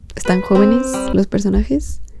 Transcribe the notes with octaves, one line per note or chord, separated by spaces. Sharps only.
B4
C4
G3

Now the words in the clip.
están jóvenes los personajes,